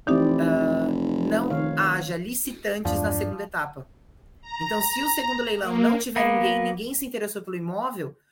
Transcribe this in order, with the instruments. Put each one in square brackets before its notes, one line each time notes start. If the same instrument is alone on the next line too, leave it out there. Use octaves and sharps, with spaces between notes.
[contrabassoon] F1 [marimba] E3 D#4 G4 [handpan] C4 E4 D5
[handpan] D#3 C#5 F5
[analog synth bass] E2 [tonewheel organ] G2 [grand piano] F3 [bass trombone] D4
[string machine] A#5
A#3
[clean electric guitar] A#3 B3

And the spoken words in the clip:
uh, não haja licitantes na segunda etapa. Então, se o segundo leilão não tiver ninguém, ninguém se interessou pelo imóvel,